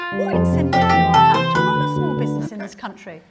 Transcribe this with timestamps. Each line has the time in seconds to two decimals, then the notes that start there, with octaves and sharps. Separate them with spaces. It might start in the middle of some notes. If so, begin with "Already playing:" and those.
Already playing: F4
0.12 G3
0.33 F2
0.52 C3
0.73 F2 G4
0.81 A4
0.89 E3 G4
1.14 C3 A4
1.34 E3 C5
1.55 D2 B4
1.75 D3
1.96 D2
2.17 D3